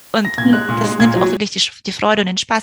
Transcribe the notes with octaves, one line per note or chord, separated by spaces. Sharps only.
A#6
A#2 G#6
G#3 F#6
A#2
G#3
A#2 G#6
F#3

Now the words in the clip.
Und mhm. das nimmt auch wirklich die, die, Freude und den Spaß.